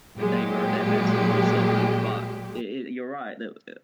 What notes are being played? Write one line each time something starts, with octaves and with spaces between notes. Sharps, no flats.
A#2 F#3 G#3 G4